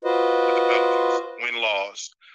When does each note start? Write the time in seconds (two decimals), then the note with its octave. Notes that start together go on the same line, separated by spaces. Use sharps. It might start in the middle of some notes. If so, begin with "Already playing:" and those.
0.04 F4 F#4 B4 C5 D#5